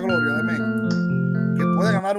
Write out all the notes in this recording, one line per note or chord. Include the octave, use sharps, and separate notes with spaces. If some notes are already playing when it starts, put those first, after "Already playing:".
Already playing: A#3
A#2 F6
A3
A3
F3
C3
A3
F3 D6
C3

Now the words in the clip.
gloria de México, que puede ganar